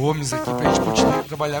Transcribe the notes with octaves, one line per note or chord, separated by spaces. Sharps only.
D#4
B2
C2 G2 C3 F3 G4 A#4
A2
C2 A2 C3 A#3 A4 E5
C4 E4 G#4